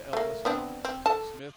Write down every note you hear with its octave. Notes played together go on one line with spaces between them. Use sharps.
A3 A#3
B3 C4 D4
C4
A4 A5